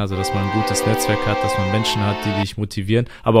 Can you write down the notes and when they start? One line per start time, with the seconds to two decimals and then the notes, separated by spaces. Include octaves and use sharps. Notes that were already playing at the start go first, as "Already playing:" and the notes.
0.13 B3 D#4 G4 C5
0.98 C5
1.81 A3 D#4 F#4 A4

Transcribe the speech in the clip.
Also, dass man ein gutes Netzwerk hat, dass man Menschen hat, die dich motivieren, aber